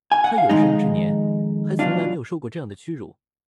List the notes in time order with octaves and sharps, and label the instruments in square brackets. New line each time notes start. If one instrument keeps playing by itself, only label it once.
[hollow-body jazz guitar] G#5
F#5
F5
F2 D#3 G#3 D#4 D#5
B2 F#3 D4 F4